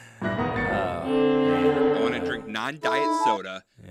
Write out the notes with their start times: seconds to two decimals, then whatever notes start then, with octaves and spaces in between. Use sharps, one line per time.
0.22 G2 A#2 E4 F#6 A#6
0.37 E1 D#3 B3 A#4 D#6 A#6
0.53 G#1 B3 A6 C#7
0.69 F#2 B2 F3
1.03 D3 C4
2.83 E4 A4
3.03 D#4
3.20 A5